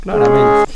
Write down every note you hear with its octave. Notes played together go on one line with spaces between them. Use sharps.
G#3 C#4 G#4